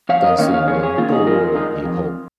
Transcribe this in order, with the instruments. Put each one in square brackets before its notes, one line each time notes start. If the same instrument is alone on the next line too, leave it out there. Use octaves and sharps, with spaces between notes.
[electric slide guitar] F2 C#5 F5
A#4 D#5
D#3 A#3 C#4 C#5 F5
C#5 F5
F2 G#4 C#5
G#4 C#5
D#3 A#3 C#4 F4
D#4 G#4
F2 F4 A#4
D#3 G#3 D#4
F2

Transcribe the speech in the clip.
但是人堕落了以后，